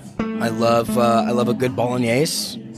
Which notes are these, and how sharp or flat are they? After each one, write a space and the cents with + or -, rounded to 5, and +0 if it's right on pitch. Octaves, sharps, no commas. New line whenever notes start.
A3 +15
A3 -25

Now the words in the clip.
I love uh, I love a good bolognese.